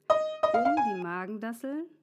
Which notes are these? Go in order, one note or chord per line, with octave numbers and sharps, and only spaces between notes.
D#5
D#5
F5
F5
G#5